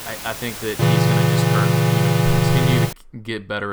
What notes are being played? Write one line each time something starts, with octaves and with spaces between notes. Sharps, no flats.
A#2 C#3 E3